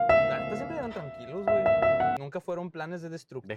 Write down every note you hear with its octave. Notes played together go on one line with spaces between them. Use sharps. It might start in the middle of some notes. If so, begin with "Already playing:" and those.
Already playing: F5
E5
E5
E5
E5
F#5